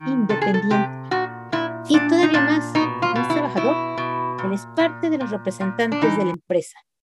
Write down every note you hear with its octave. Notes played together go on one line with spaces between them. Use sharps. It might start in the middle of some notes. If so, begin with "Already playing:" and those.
Already playing: D#3
C3 A4
G#4
A4
C3 G4
A#2 F#4
A#2 E4
A#2 D4
D#4
A#2 D4
B2 D#4
F4
B2
E4
B2 E4
B2
A#2
A#2
A#2
A#2
D4
E3 D#4